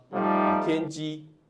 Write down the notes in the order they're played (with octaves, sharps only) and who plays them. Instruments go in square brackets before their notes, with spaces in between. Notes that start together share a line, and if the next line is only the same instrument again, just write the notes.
[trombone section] F3 G3 A3 D#4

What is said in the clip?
嗯。哦，天玑